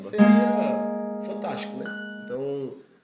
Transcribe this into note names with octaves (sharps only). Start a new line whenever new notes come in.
G#3 A#3
F#6